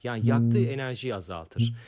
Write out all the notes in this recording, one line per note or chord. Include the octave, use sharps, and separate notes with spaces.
A#2
A#2